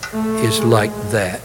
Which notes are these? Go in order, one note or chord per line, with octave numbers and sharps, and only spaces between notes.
A3
G#3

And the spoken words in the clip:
is like that.